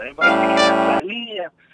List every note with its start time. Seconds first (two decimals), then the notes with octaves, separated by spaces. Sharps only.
0.22 A2 G3 C#4 F5
0.56 D5